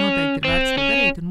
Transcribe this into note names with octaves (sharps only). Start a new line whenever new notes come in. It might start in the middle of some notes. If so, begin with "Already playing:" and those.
Already playing: C#4
C4
C#4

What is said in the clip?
noteikti ir vērts to darīt, un